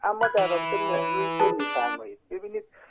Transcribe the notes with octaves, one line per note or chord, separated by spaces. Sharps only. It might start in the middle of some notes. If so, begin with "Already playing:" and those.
B5 F#6 G#6
E3 E4
C#5
G#4 B4 A5
D4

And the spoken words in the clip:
اما در رابطه موضوعی که میفرمایید ببینید